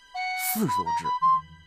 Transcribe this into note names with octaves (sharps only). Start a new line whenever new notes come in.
F#5
B5
A#5
B5
C6